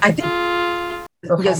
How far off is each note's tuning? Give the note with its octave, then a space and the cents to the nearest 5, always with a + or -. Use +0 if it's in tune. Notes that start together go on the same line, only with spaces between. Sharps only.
F4 +0 G#4 +40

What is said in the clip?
I think, yes, Hallmark.